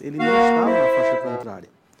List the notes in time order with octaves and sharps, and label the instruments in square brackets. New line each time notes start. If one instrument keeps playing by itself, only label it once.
[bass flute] A#3 [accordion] F#4 F5
[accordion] E4 [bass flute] C5
[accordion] B2